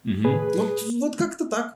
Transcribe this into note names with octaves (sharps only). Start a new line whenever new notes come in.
A2 G#4 B4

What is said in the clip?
Угу. Вот, вот как-то так.